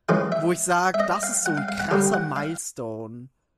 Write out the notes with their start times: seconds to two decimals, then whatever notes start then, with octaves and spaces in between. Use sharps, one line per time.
0.09 F2 C#3 E3 G#3 F5
0.32 E5
0.94 E5
1.00 D#5
1.23 F5
1.46 F#5
1.57 F5
1.68 F5
1.80 F#5
1.91 D#2 D3 G3 F5
2.14 F#5
2.36 F5